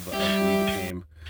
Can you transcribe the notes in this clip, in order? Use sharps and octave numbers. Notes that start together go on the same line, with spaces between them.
G3 G4 E5